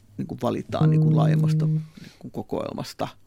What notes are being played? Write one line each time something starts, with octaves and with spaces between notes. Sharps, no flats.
D#3